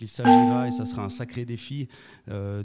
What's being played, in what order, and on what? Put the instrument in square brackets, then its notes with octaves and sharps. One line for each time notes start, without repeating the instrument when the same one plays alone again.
[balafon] B3 A#4 G5 A5